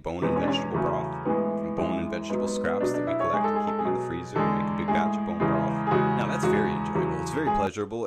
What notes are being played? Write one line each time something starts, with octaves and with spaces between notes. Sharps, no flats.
E2 B2 G#3 B3
C#4
D4
C#4
E2 C#3 F#3 A3
A2 E3 G#3 B3
F#2 E3 G#3
G#2 F#3 B3
B3
B3
B2 F#3 D4
D4
E4
C#5
G#2 G#3 G#4
A4
G#4
A4
G#4
B2 F#3
E2 D3 G#3 A4
A2 G#3 G#4
E2 C#3 E3 G#3
G#4
E2 C#3 G#3 F#4
E2 C#3 G#3 F#4
E2 C#3 F#3
G#3 G#4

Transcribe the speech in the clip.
bone and vegetable broth from bone and vegetable scraps that we collect and keep them in the freezer and make a big batch of bone broth. Now, that's very enjoyable. It's very pleasurable